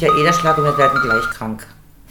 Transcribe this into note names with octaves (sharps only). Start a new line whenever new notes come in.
D#6
D#6
D#6
D6
D#6
F6
F6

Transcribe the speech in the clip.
ja eh der Schlag und wir werden gleich krank.